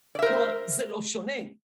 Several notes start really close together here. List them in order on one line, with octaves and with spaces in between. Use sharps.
D5 E5 A#4 C5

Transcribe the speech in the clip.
כלומר, זה לא שונה.